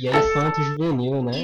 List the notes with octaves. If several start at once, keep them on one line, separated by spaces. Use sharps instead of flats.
A4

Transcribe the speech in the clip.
E é infanto juvenil, né?